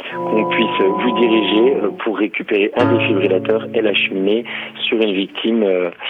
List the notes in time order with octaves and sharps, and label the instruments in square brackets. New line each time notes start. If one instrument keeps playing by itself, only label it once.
[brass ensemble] B2 D3 F3 [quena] B5
[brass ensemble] G#2 F3 F#3
[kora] A2 C#3 C#4